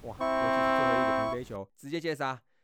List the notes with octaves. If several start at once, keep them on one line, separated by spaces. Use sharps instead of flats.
C4 E4 C#6